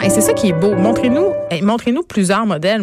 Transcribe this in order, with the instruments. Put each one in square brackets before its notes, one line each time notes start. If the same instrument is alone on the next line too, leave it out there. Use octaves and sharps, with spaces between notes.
[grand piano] A2 G3 D4 D5
C#5
B4
A2 G3 D4 C#5
D5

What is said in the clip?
Et c'est ça qui est beau. Montrez-nous, eh, montrez-nous plusieurs modèles.